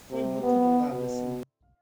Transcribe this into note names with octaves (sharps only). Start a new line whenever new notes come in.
C3
B3
B2